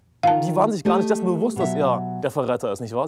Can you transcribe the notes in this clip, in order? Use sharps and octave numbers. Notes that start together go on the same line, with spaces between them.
D#3 F4 F5 A5
A3 G4 D#5
B2 F#3 E5